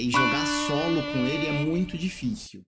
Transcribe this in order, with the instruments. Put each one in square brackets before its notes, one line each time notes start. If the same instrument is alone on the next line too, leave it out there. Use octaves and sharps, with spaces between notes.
[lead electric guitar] D4 [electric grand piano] B5 C#6 F#6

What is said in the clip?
e jogar solo com ele é muito difícil.